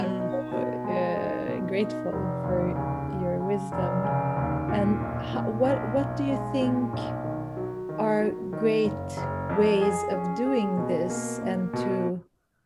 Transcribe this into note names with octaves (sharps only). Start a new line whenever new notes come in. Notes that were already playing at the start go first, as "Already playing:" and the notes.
Already playing: B2
D#4
B2
G#3
D#4
B2
D#4
F1
D#2
C#3
C#3
C#3
F1
C#3
D#2
A#2
B1
A#2
B1
B1
G#3
A#2
B1
D#3
F#3
D#3
F#3
D#3
F#1
F#1
F2
G#4
C#4
G#4
B2
A#3
A#3
B2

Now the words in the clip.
i'm so uh, grateful for your wisdom and how, what what do you think are great ways of doing this and to